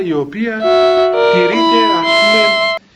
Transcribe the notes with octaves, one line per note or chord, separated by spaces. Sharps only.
F#4 E5
A#4 D5
E4 B5
E5 C6